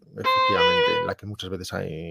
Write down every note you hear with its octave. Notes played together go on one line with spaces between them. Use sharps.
C5
B4